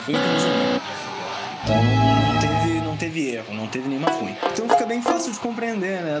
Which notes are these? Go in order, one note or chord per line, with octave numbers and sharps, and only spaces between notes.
B3 C#4
A1 D#2 D#3 E5 G#5
E4 F#4
F3 G3
G#4 A#4 F5
C4 E4 F4